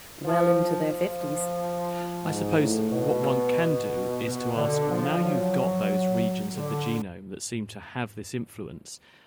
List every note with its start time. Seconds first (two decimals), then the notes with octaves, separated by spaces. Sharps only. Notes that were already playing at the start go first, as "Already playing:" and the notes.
0.25 F3
0.58 F3
2.23 G#2
2.57 A2
2.90 B2
4.23 B2
4.56 D3
4.90 F3
5.23 F#3
6.56 D3